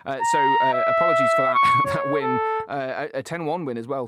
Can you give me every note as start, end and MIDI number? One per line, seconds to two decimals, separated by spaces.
0.22 0.73 82
0.73 1.54 76
1.55 1.81 85
1.85 2.19 73
2.21 2.63 69